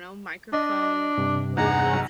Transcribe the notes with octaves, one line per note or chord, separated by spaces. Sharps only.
D4 D#5
G2 C3
E2 D#4 G#4 F#5 A#5
B1